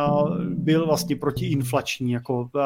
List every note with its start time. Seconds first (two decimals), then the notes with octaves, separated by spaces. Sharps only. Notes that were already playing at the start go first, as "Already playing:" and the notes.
0.06 C#3 F3 G3 A#3
1.36 B2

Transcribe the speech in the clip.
byl vlastně protiinflační jako